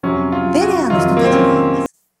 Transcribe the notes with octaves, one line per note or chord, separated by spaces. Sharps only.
F2 C3 F#3 C#4
F4
F#4
F2 C3 D#3 F#3 F4
A#3
C4
C#4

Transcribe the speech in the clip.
ベレアの人たちに会います。